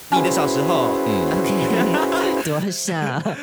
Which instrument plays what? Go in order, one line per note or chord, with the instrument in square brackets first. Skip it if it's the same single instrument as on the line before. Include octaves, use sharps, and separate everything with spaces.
[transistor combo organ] C#4 E4 F#4 G#4 B4 C5